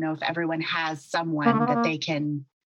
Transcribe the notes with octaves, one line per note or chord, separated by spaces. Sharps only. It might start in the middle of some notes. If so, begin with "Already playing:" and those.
A#3
A3
A#3
B3
A#3